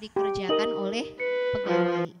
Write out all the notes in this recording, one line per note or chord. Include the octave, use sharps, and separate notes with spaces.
G4
D#4 A#4 D#5 F#7
B4 C#7
F3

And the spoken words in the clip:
dikerjakan oleh pegawai.